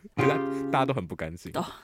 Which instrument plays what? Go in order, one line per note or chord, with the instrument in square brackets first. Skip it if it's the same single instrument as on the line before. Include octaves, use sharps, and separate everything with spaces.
[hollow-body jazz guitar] C#3 F4 G4